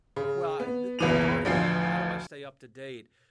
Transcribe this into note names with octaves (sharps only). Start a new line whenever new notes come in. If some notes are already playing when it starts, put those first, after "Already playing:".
C#3
B3
F#1 C#2 B2 E3 D#7 F7
A1 D2 F3 C7